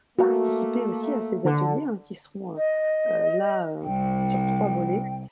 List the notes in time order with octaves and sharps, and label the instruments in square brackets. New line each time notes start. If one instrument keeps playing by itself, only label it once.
[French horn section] A3 A#3 [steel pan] F#4
[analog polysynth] D3
[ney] D#5
[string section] C2 [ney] G5